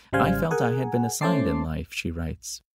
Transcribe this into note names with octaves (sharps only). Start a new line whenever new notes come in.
G#1 C#3 G3 C5 F5 G#5
G#4 A#4 F#5 G#5
A3 C#4 C5 A5 D6 C7